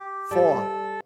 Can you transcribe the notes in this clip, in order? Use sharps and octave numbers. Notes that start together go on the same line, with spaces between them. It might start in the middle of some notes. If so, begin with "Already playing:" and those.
Already playing: G4
G3 A4